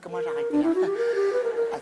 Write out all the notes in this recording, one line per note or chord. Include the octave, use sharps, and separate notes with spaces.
A#4
D4
E4
F#4
G4
A#4
G4
B4
A#4
A#4